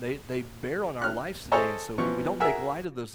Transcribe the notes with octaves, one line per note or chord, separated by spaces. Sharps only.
F6 F#6
G#4 A4 C5 C#5 D#5 A5
B2 E3 F3 C#6
F#4 G#4 A#4 E5 E6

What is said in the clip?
They, they bear on our lives today, and so we don't make light of those